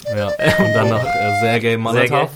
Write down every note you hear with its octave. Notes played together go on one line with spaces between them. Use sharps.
D5
C5
D5
D#5
D5
D#5
F5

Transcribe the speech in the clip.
Ja. Und dann noch äh, Sergei Sergei.